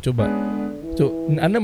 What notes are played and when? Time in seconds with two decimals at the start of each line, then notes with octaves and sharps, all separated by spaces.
0.18 C#3 G#3 B3 D4 G#4 B4
0.51 D3
0.82 E3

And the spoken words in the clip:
coba. Coba, Anda